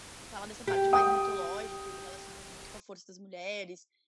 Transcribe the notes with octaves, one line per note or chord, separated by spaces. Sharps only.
G4
G5 D#6